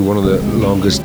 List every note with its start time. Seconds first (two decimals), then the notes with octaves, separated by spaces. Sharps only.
0.25 C#3 G#3 A3 B3
0.41 C2 C3 G#3
0.86 C#2 F#3